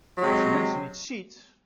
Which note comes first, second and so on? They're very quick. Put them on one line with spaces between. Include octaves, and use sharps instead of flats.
F#3 G#3 C3